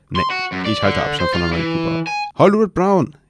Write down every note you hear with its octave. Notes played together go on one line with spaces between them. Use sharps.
C6
F#4
F#2
D5
D3
C5
F4
E3
G#5